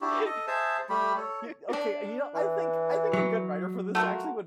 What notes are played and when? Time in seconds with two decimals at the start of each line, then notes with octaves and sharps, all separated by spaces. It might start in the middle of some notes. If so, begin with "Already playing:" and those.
0.01 D4 E4 F#4 G4
0.25 A4 D#5
0.47 G#4 C5 E5 A5
0.89 G3 A3 G4 B5
1.17 A4 C#5
1.73 D4
2.34 E3
3.13 F#3
3.95 A3 F4 F#4 A#4